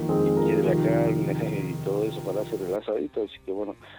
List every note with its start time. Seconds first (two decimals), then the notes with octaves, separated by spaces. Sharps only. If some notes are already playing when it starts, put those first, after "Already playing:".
Already playing: F2 D#3 A#3
0.09 G#3 C4
0.37 F4 A#4
0.65 F2 C3 D#3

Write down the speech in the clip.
quiere la carne y todo eso para hacer el asadito, así que bueno,